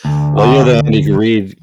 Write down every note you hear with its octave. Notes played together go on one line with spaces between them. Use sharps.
D2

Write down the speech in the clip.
Well, you're the um, Andy Reid